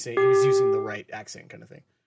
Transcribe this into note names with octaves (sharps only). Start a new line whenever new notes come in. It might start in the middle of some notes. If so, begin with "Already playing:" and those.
G4